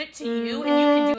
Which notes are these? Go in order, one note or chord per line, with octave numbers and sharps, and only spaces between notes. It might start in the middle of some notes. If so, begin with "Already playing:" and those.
A#3
D4